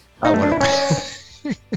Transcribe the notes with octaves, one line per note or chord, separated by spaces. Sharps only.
D#4
A3
D4
E4
C#4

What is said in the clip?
Ah, bueno.